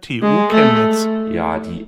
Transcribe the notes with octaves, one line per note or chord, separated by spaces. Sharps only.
G#3
A3